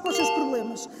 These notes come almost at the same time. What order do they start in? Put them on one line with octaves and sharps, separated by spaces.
G4 A#4 F5 A5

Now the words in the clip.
para os seus problemas.